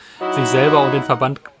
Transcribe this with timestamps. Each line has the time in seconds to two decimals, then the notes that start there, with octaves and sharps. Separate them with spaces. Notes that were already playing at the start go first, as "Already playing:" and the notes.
0.21 F#3 D#4 E4 D#5 F#5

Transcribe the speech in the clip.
sich selber und den Verband